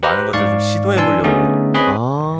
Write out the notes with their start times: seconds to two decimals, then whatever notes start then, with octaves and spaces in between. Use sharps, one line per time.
0.03 G4 B4 C5 A#5
0.33 G#2 D5 F5 C#6
0.97 E3 D4 G#5 A5 C6 E6
1.23 D3 A3 B3 C#4 D#4 G#4
1.74 C4 G#4 B4 C#5 D#5 B5